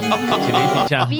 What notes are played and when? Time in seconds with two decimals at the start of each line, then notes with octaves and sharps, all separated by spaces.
0.02 G#4 F#5 G#5
0.15 A4
0.27 C2 D3 D#3 E4 F#4
0.40 G#3 C5
0.55 F#3 G#3 C4 E4 F#4 G4
0.68 D#2 A#2 A#4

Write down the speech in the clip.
Chirolita y.